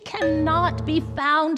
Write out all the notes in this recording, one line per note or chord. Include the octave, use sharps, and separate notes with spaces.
D#2 A2 C#5